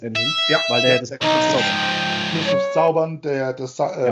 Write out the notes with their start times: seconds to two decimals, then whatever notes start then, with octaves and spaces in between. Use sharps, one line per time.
0.15 E5
1.22 B1 D#4
1.57 G#2 F3 G5
2.45 C#5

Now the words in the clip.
Engine, ja, weil der ja, das Plus aufs Zaubern kriegt. Plus aufs Zaubern, der das äh, ja.